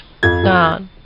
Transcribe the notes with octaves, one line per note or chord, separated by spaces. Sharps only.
F2 G#6
F2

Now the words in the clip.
那